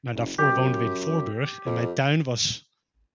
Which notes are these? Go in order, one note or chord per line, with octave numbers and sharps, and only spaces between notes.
F#1
F#2 G4
F2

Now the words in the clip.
Maar daarvoor woonden we in Voorburg. En mijn tuin was